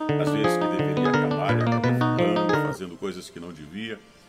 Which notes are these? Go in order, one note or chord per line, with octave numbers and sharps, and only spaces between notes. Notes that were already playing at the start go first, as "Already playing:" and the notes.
Already playing: D#4
D3
D4
F3 G#4
D#4
D3
B3
G#4
D3 A#4
D4
A#2 B4
D#5
A#3
D5
B2 B4
D#4 F#4
F3
D#4
G#4
D3 A#4